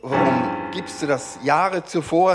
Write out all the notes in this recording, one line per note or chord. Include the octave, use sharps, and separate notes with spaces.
E2 G2 E3 F3 G3 C#4